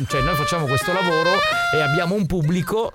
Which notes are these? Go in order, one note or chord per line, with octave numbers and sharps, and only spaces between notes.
D5
D#5
G#4
A#4
C5
C5
D5
D#5
F5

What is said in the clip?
cioè noi facciamo questo lavoro e abbiamo un pubblico,